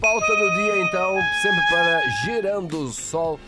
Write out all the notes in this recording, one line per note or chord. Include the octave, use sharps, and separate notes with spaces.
D#7
D#5
G#5